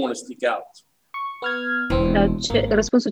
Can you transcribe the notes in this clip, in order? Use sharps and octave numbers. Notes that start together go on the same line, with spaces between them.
C#6
B3 F6 G#6
E1 E3 C4 D4
G#1 A#3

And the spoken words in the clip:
want to stick out." Uh, ce, răspunsul